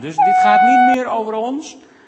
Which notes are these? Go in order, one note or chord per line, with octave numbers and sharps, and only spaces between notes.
G#5
F#5